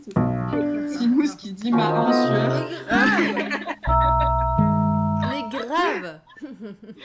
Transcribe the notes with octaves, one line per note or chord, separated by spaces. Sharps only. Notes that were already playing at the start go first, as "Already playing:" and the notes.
B1
D4
D#3 F3 C#4 F#4
D#4 C5
B3 F4 A4 D#5
C3
G#3 C#4 D4
B1 E5 A#5 E6
G2 D#3 G#3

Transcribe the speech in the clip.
Ce sera pas mal. Simous qui dit Mara en sueur. Mais grave Mais grave